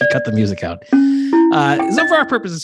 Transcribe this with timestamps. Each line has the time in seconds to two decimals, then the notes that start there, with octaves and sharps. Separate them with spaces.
0.01 D5
0.93 C#4
1.33 E4
1.79 G5
1.98 D#5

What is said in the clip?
you cut the music out. Uh, so for our purposes